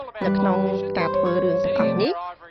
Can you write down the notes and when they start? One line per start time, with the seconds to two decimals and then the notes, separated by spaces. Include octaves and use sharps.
0.21 G2 E3 G3 B4
1.00 C5
1.13 C#5
1.26 C#5
1.79 C3 F3 A3 D5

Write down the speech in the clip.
នៅក្នុងការធ្វើរឿងទាំងអស់នេះ